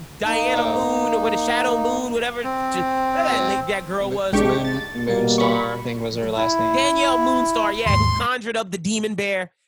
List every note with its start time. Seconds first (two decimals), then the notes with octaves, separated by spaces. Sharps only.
0.24 A#3 D#4
2.44 C4
4.33 A1 G#3 D4 G4 C#6
4.65 A6
5.08 B2 G3 A#3
5.38 B5 C#6
6.37 E4
7.86 D#2 G#2 C6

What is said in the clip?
Diana uh, Moon, or what a Shadow Moon, whatever, whatever yeah. that, that girl was. Moon Moonstar, I think was her last name. Danielle Moonstar, yeah, who conjured up the demon bear.